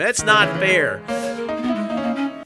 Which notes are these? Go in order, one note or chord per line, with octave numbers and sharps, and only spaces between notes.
D#3
C#3 D#5
E3 C#5
E3 C#5
G#3
A#3 C#5
C#5
A#4
D#4
A#3
B3
E4
G#3
A#3 D#4
C#4
A#3 D#4
C#4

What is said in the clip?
It's not fair.